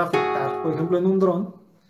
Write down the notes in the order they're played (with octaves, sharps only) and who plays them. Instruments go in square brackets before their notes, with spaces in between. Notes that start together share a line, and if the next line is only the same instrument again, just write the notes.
[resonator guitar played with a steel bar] A2 F#4 G#4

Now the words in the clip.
a afectar. Por ejemplo, en un dron,